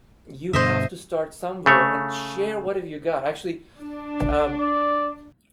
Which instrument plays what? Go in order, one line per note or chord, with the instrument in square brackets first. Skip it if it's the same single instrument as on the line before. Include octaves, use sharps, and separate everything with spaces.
[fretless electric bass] G2 B2 D3 [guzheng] C5 D#5 E5
[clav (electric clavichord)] C#3 A3 C#5
[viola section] D4
[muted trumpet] D5